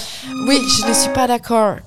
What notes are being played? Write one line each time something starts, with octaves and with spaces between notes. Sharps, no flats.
C4 D#6
C4 D#4 G#4 C#5 G5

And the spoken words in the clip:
Oui, je ne suis pas d'accord.